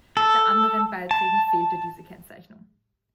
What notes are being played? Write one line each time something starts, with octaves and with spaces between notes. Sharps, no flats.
A4
A5